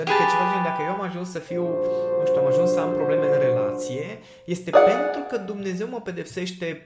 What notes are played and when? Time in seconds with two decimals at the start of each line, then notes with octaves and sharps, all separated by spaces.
0.07 G4 G#4 B4 A5
1.50 A#1 G2 D3 F#4 C5
4.73 G#4 D5 F#5